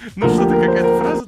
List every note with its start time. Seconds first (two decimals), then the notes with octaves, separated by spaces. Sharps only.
0.22 D2 D3 F3 A#3 A#4
0.38 G4
0.53 A#4
0.68 C5
0.84 A#4
0.99 A#4